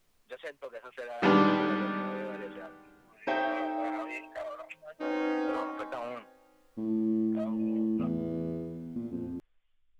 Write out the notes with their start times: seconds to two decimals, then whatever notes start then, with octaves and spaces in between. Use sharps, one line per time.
1.22 D#3 G3 G#3 B3 D4
3.27 D#4 A4 C5 C#5 E5 G5
5.00 B2 C4 C#4 D#4
6.77 A2
7.48 A2
7.98 E2
8.95 A#2
9.12 F2